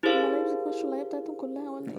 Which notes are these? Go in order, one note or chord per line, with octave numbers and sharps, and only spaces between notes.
E4 G4 G#4 A#4 C5 F5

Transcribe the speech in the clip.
هما لايبزيج مشوا اللعيبة بتاعتهم كلها ولا إيه؟